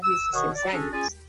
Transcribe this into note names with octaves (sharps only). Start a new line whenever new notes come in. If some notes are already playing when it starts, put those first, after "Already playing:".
E6
B2 D#3 C#5 F#5 C#6 D#6
D5
C#4 D4 F#4 G#4 A4
C#4 F4 G#4 D5 G#5